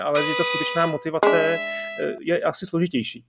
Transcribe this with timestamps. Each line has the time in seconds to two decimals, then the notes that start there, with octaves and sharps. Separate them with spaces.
0.15 B4 D#6
1.23 G#3 D4 E5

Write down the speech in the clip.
ale že ta skutečná motivace eh, je asi složitější.